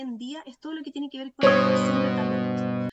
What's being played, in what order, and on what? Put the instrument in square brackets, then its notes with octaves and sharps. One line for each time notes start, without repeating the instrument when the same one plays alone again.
[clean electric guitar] G2 [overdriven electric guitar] B2 [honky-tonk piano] C5 D#6 [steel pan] C#5